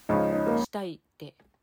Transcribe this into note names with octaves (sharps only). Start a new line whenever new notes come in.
C#2 C#3 F3 C#4 D#4
D#4
A#3